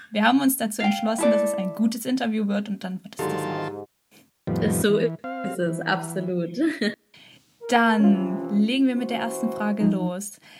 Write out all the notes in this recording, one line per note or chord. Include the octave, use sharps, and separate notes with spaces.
F5 G5
E4 A4 D5
G#2 D3 D#3 F#3 F4 G4 A5
F2 A2 D#3 F3 G3 B3
E3
C4 F5
E3
A#4
C3 E3 F3 C#4 F4
E3 F#4 C5
F3 D#4